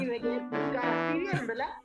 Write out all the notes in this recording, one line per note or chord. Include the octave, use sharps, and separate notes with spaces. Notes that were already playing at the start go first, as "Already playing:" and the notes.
B3 D4
D3 C#4 E4
E3 B3 D4
C#4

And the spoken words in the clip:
y me quedé trucada así viéndola.